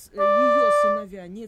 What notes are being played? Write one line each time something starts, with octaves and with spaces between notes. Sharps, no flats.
D5